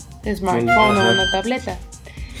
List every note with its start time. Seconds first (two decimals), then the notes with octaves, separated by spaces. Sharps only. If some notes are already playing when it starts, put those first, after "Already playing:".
0.68 F5
0.78 C6
0.89 D#6
0.99 G6